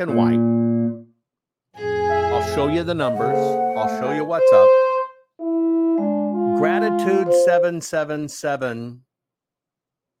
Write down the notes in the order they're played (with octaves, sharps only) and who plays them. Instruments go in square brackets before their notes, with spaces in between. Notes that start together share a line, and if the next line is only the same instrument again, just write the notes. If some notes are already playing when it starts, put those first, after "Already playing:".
[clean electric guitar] A#2
[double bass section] F2 A2 [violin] G#4 G#5
[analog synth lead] E5
[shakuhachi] D#5
[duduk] C#3 [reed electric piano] G#3 [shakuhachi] F#5
[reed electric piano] A#3 A4 C5
[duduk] A3
[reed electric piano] F#4 B4 G#5
[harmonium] C5
[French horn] E4
[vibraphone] G#3 [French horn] D4
[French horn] F4
[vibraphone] C5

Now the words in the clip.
and white. I'll show you the numbers. I'll show you what's up. Gratitude 777